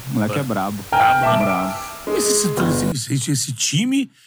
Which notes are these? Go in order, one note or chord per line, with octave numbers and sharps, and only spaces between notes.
G5 G#5 A#5 F6
E5 A5 D6
D7
E6
G#3
G1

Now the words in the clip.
O moleque é brabo. Brabo, né? Brabo. Necessitando esse, esse, esse time